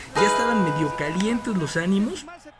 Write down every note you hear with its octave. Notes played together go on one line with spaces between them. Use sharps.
D#4 G#4 B4 F5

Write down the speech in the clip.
ya estaban medio calientes los ánimos.